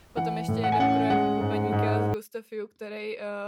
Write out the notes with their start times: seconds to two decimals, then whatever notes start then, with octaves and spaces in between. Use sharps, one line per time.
0.17 E3 F#5
0.48 A2
0.64 F#5
0.72 G#5
0.79 C#4 F#5
1.10 G#3 F#5
1.41 G#2
1.72 G#2